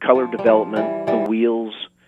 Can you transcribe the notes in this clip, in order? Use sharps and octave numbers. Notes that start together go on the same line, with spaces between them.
F3
G3
F3
E3 G3
E3 G3